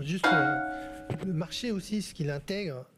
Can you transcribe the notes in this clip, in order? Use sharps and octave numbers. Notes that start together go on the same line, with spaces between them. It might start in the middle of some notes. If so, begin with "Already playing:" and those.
C#4 D#4 F5 F#5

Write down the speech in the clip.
Juste euh, le marché aussi, ce qu'il intègre.